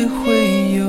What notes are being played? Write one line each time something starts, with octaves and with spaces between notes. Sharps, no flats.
C#5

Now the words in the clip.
会有。